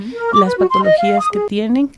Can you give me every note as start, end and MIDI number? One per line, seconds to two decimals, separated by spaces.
0.14 0.31 70
0.33 0.41 86
0.46 0.55 71
0.58 0.65 66
0.70 0.82 84
0.82 0.94 75
0.98 1.19 77
1.19 1.28 87
1.33 1.45 68